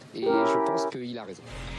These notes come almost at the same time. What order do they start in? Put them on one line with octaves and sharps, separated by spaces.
G4 A#4 C#4 E4